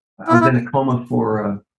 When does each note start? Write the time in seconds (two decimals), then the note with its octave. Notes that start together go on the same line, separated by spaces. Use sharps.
0.28 E4
0.33 F4
0.41 E4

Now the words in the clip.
I was in a coma for a,